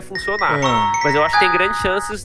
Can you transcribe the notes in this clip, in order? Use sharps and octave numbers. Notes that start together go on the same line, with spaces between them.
A#6
B6
A#5 C#6 E6 C#7
C#7
B6
A#6
G#5 D#6 F#6 G#6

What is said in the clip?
funcionar, ah. mas eu acho que tem grandes chances